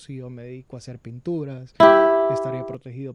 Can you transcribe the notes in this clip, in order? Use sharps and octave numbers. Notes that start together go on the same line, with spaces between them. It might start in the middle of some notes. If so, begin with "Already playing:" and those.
E4 G4